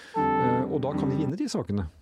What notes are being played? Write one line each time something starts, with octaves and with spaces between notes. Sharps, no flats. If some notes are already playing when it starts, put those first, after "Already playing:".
F2 D3 G3 A4
F2 D3 G3